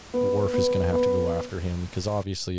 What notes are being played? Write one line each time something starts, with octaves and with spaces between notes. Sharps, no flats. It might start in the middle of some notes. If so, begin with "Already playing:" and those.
B3
B3
B3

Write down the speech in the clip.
Worf is going to have to go after him because obviously